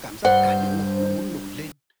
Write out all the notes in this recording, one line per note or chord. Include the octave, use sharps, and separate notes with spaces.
G2 C5 F#5